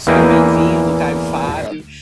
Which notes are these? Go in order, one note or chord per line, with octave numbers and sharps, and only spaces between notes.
E2 E3 A#3 D#5 G5